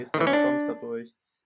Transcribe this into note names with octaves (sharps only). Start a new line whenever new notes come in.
D#3
E3
C#4
D4